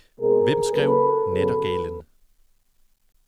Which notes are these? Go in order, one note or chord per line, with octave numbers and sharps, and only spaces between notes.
B2 G#3 C4 G#4 A#4
C#3 F#3 A#3 A4 B4
F#2 C#3 F#3 B3 A4 B4